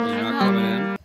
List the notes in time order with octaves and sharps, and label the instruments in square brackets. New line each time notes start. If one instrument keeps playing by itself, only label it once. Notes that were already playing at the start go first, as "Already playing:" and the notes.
Already playing: [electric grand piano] A#3
G3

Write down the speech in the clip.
Are you I'm not hop- coming in?